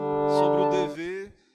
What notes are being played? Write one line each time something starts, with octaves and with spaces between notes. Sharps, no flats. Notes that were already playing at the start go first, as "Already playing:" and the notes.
Already playing: D3 G3 D4
A#5
A5